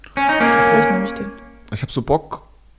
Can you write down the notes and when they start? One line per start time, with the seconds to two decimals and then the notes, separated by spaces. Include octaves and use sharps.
0.17 C#4
0.29 D#4
0.40 A#3 C#4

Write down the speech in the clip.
okay. vielleicht nehme ich den. Ich habe so Bock,